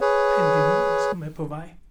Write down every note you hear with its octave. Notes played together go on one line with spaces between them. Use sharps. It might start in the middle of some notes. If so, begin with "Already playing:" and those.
G#4 B4 C#5